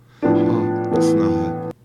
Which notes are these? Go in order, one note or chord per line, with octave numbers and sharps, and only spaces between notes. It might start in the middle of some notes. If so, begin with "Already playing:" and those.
A2 F3 B3 D4
A2 E3 B3